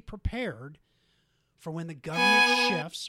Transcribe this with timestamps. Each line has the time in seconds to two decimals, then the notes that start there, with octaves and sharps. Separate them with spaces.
2.14 B3 G#5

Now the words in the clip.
prepared for when the government shifts